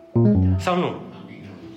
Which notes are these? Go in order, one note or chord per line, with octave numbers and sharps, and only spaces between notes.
A#2
G#3
F#2